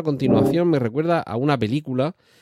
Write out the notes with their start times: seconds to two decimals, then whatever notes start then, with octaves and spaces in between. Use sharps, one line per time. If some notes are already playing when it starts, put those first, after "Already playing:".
0.25 D#2 C#3 G3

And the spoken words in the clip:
a continuación me recuerda a una película